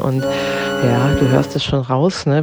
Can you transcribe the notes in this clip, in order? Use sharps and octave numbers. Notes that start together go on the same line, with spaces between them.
G2 C#3 C#4 F#6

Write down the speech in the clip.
Und ja, du hörst es schon raus, ne?